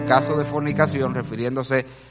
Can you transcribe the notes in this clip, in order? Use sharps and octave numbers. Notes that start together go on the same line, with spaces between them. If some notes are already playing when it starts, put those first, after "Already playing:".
Already playing: A#2 D3 F3 C4
G2 D3 F3 D4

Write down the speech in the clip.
caso de fornicación, refiriéndose